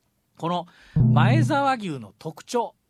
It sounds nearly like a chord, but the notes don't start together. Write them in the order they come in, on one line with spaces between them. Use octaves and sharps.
D#3 B2 A3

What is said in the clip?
この前沢牛の特徴、